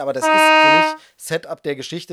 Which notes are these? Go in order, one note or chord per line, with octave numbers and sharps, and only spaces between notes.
D#4